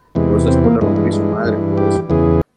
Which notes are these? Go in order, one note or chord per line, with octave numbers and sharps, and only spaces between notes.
E2 C3 E3 G#3
C4
A#3
G2 E3 G#3
G#3
G#3
G2 E3
G4
E2 C#3 E3 G#4